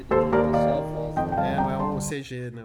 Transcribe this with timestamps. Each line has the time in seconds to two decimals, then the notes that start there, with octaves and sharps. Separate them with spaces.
0.11 D#2 A4 C5
0.32 D#2 A#4 D5
0.53 D#3 D5 F5
0.74 D#3
0.95 D#3
1.16 F2 D#5 G5
1.32 G5
1.37 G1 F5 A5
1.58 G1 G5 A#5
1.79 G1 A5 C6